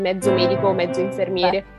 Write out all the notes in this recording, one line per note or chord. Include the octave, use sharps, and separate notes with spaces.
A2 E3 C4
C3 E3
B2 C4